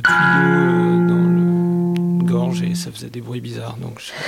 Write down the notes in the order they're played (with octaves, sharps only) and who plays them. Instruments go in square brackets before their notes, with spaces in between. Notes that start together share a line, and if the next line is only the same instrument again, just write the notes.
[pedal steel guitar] F3 G#5 B5 F6 F#6